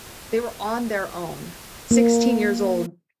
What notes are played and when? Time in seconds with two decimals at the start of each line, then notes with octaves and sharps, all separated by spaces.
1.91 A#3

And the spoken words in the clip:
They were on their own, 16 years old,